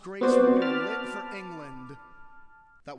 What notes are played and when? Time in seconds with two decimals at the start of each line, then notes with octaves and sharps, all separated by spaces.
0.21 B3 C4 F#4 C5 D5
0.62 A5 B5 D6 F6 A6